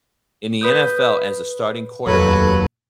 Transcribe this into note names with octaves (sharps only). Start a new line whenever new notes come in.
B4 D#6 G6
F1 D#2 F#3 A4 B4